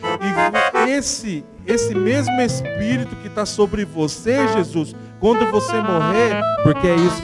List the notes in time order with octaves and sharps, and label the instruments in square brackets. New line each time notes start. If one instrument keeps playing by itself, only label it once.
[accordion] G#2 E3 F3 A4 B5
G4
D#4 F4 G#4 F5
C5 C#5 D#5 F5 F#5
B3 F#4 G4 A4 B4
[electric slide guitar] A#4
F#4
A2
F#5
C3
D5
C3
[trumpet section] A3
[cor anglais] A4
C5
F4
A3
A3
F4
G#3
E5
D5
C#4
F#3
A3